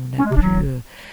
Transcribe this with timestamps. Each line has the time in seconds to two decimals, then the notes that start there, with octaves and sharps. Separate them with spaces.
0.19 C#4
0.24 G#3
0.30 C3
0.35 D4
0.41 F#3